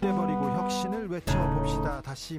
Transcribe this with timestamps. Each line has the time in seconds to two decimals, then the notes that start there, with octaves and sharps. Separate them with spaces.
0.02 G3 B3
1.27 E1 A2 C#3 D#4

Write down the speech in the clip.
떼버리고 혁신을 외쳐봅시다. 다시